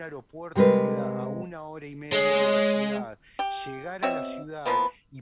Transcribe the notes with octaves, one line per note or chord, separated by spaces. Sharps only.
C3 G3 G#3 A#4 B4
G#3 C#5
G4
B2 C4 C#5 E5
E3 F3 A#3 B3